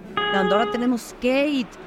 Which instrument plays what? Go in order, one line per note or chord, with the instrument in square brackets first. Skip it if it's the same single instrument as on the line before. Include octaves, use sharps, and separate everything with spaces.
[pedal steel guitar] G#4